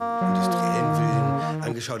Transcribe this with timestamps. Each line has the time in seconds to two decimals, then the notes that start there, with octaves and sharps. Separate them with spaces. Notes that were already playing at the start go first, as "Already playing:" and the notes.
Already playing: A#3
0.21 F#3
0.51 F3
0.81 D#3
1.12 C#3
1.41 D#3